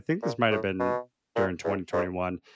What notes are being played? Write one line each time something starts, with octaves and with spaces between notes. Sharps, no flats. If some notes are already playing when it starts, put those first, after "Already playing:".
A#2
A2
B2
A#2
E2
F2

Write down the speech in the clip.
think this might have been during 2021.